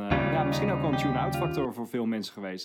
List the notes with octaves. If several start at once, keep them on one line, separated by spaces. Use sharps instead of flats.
D#2 C#3 G3 F4
D#4
G4
F4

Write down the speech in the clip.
eh, ja, misschien ook wel een tune-out factor voor veel mensen geweest.